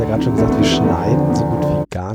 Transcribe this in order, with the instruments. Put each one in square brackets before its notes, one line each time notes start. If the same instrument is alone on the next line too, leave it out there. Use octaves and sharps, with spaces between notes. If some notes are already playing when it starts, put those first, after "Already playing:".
Already playing: [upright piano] D2
C3 E3
D2 A3
B3
C3 E3 A3
B3
E2 A3
B3
D3 F3 C4
D4
E2
D3 F3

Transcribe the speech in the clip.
ja gerade schon gesagt, wir schneiden so gut wie gar